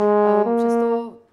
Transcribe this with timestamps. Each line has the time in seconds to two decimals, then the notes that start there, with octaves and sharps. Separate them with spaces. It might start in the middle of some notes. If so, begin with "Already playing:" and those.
Already playing: G#3
0.46 A#3